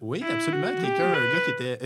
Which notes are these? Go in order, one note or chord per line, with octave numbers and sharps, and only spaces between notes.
E4
F#4
G4
B4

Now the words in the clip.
Oui, absolument. Quelqu'un, un gars qui était.